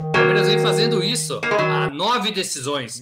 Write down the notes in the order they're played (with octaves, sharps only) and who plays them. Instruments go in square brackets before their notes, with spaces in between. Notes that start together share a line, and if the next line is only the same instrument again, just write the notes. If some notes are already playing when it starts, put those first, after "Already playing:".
Already playing: [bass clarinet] D#3
[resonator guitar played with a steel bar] F#3 A#3
A#3
G#3
[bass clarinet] D#3 [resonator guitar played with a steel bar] F#3